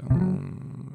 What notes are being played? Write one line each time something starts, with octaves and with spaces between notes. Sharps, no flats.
C3
F3
F#3